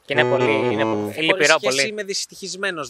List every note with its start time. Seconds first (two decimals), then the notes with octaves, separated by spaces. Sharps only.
0.15 B2
0.40 B2
0.47 A2
0.62 B2
0.72 G#2
0.78 A2
0.94 G#2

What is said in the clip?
Και είναι πολύ. Είναι πο- Αφού λυπηρό χωρίς σχέση πολύ. είμαι δυστυχισμένος.